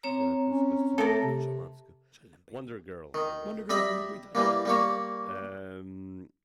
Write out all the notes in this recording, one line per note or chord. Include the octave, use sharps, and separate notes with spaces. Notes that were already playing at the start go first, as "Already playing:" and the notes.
C4 C#5 A#5
C#4
A3 A4 A#4
C3
D#3
G3 D#5 E5 B5
E3 G3 A#3
G3 A#3 C#5